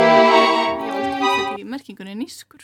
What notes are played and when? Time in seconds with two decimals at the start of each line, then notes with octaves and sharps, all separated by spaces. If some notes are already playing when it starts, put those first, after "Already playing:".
Already playing: A#3 E4 G4
0.32 A#5 C#6
0.76 C#4 G4
1.22 B5 D#6